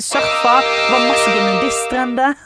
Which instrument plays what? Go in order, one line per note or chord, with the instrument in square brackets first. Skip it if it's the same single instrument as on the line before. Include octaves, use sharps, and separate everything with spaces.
[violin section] G4 A#4 D#5 F5 D6 E6